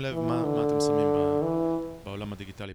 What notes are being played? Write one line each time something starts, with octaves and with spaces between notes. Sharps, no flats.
E3
D3
E3